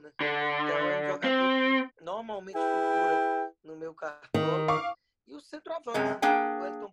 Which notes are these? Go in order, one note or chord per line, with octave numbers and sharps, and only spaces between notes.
D3
C4
E4 G#4 B4 G5
D#3
F5 C#6 D6
F#2 C3 G#3
A#3 D4 G#4 G5